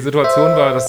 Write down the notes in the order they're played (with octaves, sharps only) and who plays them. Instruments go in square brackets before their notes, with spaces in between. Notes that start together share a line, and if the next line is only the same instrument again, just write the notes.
[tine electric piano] C5 E5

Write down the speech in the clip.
Situation war, dass